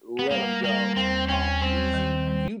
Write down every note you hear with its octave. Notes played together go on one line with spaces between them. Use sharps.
B3
G3 A#3
G3 A#3
D#2 C4
D#2 C#4
G3 C4
D#3
G3